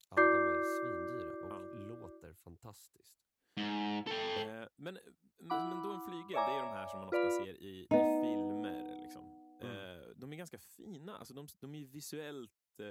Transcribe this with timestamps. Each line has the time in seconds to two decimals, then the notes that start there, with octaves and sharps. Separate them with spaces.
0.17 E4 F#4 D5 D6 G6 C7
3.57 G#2
4.07 A4 G5
5.50 E4 F#5 B5 D6
6.33 C#5 D5 E5 G#5 A#5 D6
7.12 F4 B4 D5 F5 B5
7.91 B3 D#4